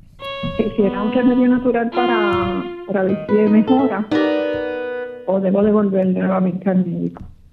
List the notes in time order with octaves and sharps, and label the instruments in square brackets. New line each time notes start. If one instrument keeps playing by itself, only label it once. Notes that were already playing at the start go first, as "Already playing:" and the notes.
[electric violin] C#5
B3
F4
[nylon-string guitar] D#3
B4
D#4
A4
E5
[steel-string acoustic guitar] B3 [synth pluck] D#4 G4 [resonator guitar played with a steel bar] A#4 D5